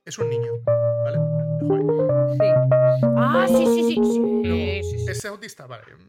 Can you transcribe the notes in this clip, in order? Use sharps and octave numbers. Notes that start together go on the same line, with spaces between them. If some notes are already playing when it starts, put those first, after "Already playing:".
A#2 A#4
A#2 D5
D#3
D4
G4
G#4
A#4
C5
C3 D5
D#5
C3
D#5
A#3 D5
C5
A#3 C5
A#4
A#3 G#4
A#4
G#4
F2
A#2